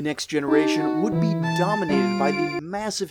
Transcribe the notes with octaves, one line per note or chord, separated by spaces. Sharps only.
D#4 G4 A5
F#4
E3 E4
A5
G3 F4 D7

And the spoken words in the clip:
next generation would be dominated by the massive